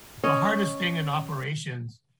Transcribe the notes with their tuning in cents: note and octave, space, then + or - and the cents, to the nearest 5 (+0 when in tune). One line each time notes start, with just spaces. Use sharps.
C#4 +0 D#5 +0